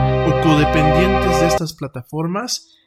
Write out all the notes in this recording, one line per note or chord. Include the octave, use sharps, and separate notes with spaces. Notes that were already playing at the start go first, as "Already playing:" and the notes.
Already playing: C2 C3 G4 C5 D#5
B1 B2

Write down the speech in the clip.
o codependientes de estas plataformas